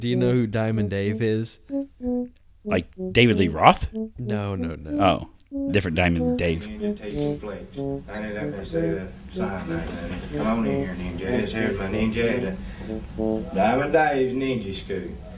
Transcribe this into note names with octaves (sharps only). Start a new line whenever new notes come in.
F#3
G#3
A3
C#4
B3
G#3
F#3
G#3
A3
G#3
B3
D4
C#4
B3
G#3
D3
C#3
D3
E3
F#3
E3
D3
C#3
B2
B2
A2
B2
A2
A2